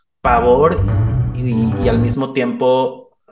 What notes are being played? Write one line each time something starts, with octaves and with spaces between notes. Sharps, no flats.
F#2
G2
A2
A2
B2
G2
F#2
G2
A2